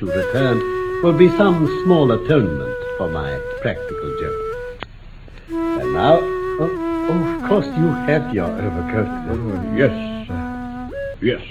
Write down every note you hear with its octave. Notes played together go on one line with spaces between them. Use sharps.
C#5
B4
F#4
E4
F#4
B4
C#5
B4
A4
B4
E4
F#4
E4
B3
C#4
B3
B3
A3
B3
F#4
E4
C#4
B3
A3
B3
C#5